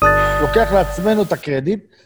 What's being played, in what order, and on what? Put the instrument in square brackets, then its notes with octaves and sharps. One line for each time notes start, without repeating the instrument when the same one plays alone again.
[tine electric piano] G1 A5 F#6 [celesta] D5 A6 [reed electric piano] D#6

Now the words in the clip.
לוקח לעצמנו את הקרדיט,